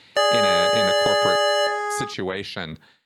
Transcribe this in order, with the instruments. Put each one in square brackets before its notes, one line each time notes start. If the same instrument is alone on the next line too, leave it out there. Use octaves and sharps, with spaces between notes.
[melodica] G#4 [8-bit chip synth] D5